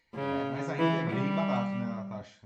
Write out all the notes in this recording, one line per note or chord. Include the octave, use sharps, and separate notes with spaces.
C#3
E3
G3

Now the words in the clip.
É, é mas ainda é bem barato, né, Natasha?